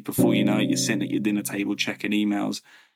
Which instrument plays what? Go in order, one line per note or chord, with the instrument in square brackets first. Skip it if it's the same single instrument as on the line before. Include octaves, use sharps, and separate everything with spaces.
[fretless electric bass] C3 F#3 C4 D4